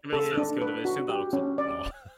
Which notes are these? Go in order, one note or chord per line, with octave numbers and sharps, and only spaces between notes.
A4
D4
B4
F#4
G4
C#4
D5